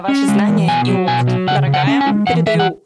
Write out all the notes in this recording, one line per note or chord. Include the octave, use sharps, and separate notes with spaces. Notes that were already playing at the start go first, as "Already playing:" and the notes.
C#4
G#3
E3
B2 G#5
F#3
B2 G#5
F#3
C#3 F#5
C#3
F#5
C#4
G#5
G#3
E3 F#5
E3 E5
F#5